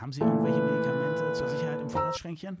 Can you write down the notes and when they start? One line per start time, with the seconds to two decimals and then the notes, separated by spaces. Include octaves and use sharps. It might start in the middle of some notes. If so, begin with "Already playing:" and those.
0.21 A#2 E3 A3
0.44 B4
1.94 C5 A#5 E6